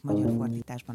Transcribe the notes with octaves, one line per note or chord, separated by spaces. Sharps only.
G#2
A#2